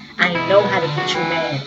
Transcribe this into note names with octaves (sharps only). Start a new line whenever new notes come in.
B2 E4
B3
D3
F3 D4 F#4
E3 G5 G#5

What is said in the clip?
I know how to get you mad.